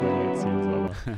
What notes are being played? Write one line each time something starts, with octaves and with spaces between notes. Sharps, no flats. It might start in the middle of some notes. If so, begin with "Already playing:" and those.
Already playing: C#3 F#3 B3 E4
E3 G3 D4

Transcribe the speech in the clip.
weiter erzählen, so, aber